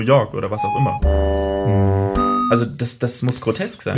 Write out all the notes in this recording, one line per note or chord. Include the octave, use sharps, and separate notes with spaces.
G#5
D2 G2 D5
B3 D#6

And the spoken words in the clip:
York oder was auch immer? Mhm. Also das, das muss grotesk sein.